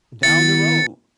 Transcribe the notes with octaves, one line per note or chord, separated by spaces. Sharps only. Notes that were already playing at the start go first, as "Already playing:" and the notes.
D#3 B3 E4 A6 C#7